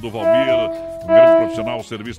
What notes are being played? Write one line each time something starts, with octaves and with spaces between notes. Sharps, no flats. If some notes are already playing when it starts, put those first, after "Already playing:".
E4
E4